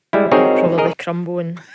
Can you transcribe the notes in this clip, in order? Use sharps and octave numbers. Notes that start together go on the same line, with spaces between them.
G3 G#3 E4
C4 D#4 F#4 G#4 A#4 C#5
G#4 A#4 D#5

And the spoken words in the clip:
I'd probably crumble and.